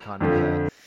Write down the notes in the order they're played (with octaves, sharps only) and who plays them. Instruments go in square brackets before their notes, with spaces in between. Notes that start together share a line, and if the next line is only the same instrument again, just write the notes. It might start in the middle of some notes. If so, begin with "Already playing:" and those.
[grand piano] F2 D3 F3